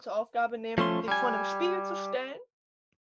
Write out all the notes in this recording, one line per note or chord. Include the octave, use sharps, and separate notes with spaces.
F3 A3 C#4 C6
G3 G#5